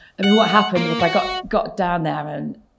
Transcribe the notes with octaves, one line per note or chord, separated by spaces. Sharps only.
F#5
A#3
F#4